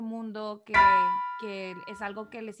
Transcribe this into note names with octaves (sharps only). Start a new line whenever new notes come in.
B5 F6 A6 B6 D7